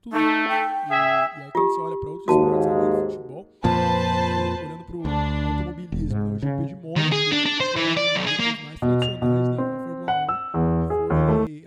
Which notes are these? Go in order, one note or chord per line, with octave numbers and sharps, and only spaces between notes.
A3 D#4
G5
G#4 E5
F4 G4
D#2 G#2 F#4 A5
F2 A#2 F3 B4 C5 A5
D2 D4
E1
G#2
C#3
D#3
G#4
D4
D4
C5
E3
D5
B1
G#4
A#3
B2
F7
B2
C4
F#5
E6
E2
G#4
D#2
A3